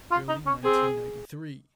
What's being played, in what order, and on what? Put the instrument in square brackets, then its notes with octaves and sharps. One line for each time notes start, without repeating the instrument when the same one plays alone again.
[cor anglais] F4
D#4
C#4
[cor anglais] C4 [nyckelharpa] G#4